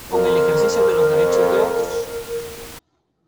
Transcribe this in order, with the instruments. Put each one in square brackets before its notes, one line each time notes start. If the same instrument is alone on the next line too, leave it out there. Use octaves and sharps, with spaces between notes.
[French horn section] F2 [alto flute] A#4